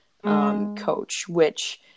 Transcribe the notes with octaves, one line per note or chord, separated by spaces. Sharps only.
G#3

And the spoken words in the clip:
um coach which